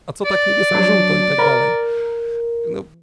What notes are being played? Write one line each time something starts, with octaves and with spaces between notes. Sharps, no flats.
D5
F#3 D4
A#4